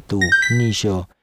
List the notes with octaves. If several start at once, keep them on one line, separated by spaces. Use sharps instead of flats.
A#6
G6
B6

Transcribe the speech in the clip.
tú, ni yo,